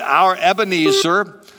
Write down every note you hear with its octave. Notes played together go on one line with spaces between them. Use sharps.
G4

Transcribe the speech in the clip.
our Ebenezer,